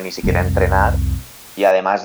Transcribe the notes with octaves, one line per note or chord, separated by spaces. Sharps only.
C2 F2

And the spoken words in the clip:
ni siquiera entrenar y además